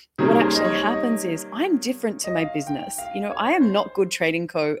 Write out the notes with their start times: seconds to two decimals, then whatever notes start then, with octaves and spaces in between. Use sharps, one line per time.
0.18 C3 D#3 G3 A#3 C#4 G#4
0.33 A#4
0.42 C5
0.55 D#5
0.64 C#5
0.88 D#5
2.24 D#5
2.36 F5
2.67 G5
2.98 F5
3.30 C#5
3.61 C5